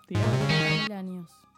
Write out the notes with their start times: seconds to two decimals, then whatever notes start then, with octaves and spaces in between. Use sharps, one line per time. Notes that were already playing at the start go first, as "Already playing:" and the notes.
0.15 G#2
0.23 A#2
0.33 C3
0.41 C#3
0.50 D#3 C#4